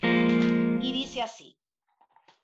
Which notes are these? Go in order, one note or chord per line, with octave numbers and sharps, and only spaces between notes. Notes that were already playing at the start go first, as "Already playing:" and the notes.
F3 G#3 A#3